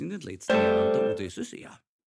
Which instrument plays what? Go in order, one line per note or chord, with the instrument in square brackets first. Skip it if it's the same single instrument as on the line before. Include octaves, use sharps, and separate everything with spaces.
[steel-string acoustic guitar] G3 A3 [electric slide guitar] A4 C5